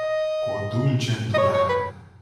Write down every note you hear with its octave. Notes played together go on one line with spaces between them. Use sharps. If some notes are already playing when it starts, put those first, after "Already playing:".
Already playing: D#5
D#5
C#5
C#5
B4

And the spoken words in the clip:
cu o dulce îndurare